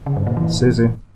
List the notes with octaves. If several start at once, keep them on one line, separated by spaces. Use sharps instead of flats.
C#3
G2
A#2
E3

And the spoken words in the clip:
Sí, sí.